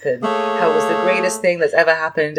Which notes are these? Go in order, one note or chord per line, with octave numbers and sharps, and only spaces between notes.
A3 A#3 G#4 C#5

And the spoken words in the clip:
and how it was the greatest thing that's ever happened.